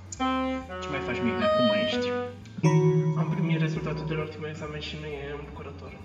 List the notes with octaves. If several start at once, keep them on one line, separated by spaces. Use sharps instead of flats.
C4
F#3
D#5
B3
D#3 E3 F#4 C#5 A#5 B5